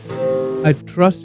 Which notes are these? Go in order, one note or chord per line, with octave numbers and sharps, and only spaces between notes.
C3 D#3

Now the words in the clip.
I trust